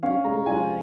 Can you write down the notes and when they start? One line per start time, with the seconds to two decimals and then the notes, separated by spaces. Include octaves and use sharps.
0.03 C#4 F5
0.24 G#3 A#5
0.46 F4 G#5